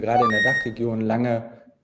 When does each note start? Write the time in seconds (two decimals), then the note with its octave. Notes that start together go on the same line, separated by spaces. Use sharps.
0.14 F#5
0.22 D6
0.30 A#6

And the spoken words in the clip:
gerade in der Dachregion lange